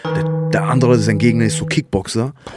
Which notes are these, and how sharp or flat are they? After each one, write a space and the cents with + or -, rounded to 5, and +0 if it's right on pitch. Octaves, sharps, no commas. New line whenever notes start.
D#3 +15 B4 +0 G#5 -25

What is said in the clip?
der, der andere, sein Gegner ist so Kickboxer